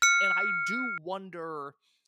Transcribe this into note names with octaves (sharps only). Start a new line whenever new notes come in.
F6 C#7